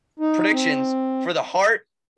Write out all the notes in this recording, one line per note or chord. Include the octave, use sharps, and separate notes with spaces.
D#4
C4